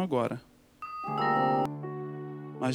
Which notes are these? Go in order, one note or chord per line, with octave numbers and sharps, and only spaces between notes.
D#6
G4 G#4
G3 A#3 F4 E6 A#6
C3 A#4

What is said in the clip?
agora. Mas